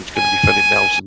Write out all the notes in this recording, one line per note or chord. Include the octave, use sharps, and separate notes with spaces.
G#5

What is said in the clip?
it's going to be Philip Nelson